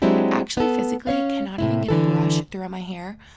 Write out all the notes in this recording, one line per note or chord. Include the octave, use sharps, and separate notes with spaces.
F#3 G#3 C4 D4 E4 G4
B3 A4
C#4 C#5 F5
A2 C3 E4
D3 E3 A4